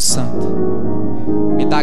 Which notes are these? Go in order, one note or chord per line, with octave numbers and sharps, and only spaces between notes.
A#1
G#2 F#3 A#3 D#4
A#1 F#4
G#2 F#3 A#3 D#4
F#2
D#3 G#3 D#4
F#2 F4 G#4